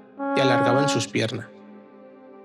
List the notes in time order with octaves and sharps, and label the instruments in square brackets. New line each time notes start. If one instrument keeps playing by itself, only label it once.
[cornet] C#4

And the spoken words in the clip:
y alargaban sus piernas.